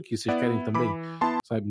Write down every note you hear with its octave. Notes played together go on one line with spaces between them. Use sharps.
B3 E4 D5 F#5
E3 B5 D6
B3 E4 A5 C6